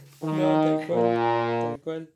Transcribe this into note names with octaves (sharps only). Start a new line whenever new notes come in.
D#3
A#2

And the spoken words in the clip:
no, tal cual, tal cual.